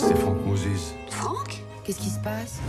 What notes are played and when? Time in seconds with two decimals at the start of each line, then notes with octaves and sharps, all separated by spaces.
0.02 A3 B3 G4 G#4